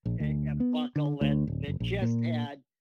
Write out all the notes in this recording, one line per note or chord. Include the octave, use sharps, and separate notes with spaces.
A#1
D2
B3
D3
D2
D1
F#1
A#1
A#2